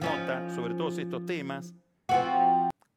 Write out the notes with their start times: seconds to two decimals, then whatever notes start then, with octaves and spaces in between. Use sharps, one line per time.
0.01 F3 C#4 D#4
2.09 F3 C4 F#4